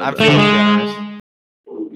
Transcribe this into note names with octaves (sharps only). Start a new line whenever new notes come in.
A3
D3
G#3